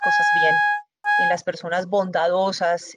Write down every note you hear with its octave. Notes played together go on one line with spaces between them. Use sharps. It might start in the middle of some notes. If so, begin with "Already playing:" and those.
G#5
G#5